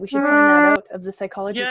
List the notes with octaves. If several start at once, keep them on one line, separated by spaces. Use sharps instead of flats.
C#4
D4